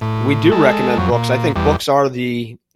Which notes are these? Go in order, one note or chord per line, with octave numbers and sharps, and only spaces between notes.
A2
G#3 A4
F2 F#3
A#2
E2 G3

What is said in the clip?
we do recommend books. I think books are the,